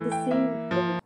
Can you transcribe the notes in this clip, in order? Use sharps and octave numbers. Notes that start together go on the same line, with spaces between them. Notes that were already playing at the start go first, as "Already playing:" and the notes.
Already playing: E3 A3
G5
A#3 E5
F3